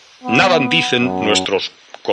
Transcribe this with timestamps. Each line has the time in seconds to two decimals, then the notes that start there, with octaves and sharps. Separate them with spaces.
0.24 B3
1.01 F#2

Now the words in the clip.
Nada dicen nuestros